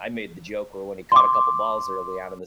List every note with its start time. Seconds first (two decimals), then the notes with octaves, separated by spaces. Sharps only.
1.12 C6 D6